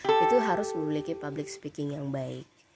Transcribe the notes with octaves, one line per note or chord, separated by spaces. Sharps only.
G4 A4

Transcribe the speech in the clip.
itu harus memiliki public speaking yang baik